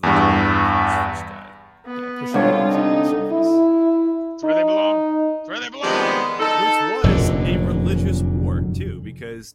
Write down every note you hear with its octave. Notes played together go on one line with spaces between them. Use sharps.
E2 G2
B3
C2 D3 G3 C4 F4 C#5
D#4
E4
D#4
C3 D#3 F3 G3 G#3 B3
D#4 A4
F1 F#2 A#2 D3